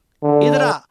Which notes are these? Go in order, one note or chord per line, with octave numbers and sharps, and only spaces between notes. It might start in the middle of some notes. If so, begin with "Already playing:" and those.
D3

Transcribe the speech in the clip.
ಇದರ